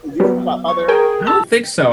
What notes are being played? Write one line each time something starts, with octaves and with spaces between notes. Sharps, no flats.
F#3 G3 B3
C#6
G#4 A#4 G5 G#5
A5 E6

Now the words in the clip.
Did you ever stop by there? I don't think so.